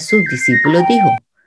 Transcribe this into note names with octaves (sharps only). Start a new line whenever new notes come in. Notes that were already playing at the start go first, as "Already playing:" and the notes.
C7
G6
C7
A#6
A#5
G5